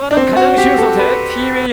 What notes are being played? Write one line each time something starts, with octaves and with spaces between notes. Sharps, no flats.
D4
C4
F#4
G4
A4
B4